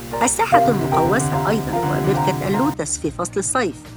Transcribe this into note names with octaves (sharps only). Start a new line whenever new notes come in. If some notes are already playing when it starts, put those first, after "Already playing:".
Already playing: A#2
F4 A#4 D5 A#5
C3 F4 A#4 F5
D3
C3
C3 A#4 G5 A#5
D3
D3
C3 F4 C5 F5 A#5
F3 A#4 F5 A#5
D3
C3
D3
G4 C5 F5 A#5
F4 C5 F5 A#5